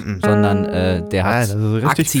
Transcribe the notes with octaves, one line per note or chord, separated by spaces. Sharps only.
G#3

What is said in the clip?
sondern äh, der hat Nein, das ist eine richtig aktiv.